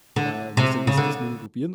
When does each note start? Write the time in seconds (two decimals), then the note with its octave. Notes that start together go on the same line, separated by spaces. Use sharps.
0.16 D3
0.57 C3
0.87 C#3
0.97 D3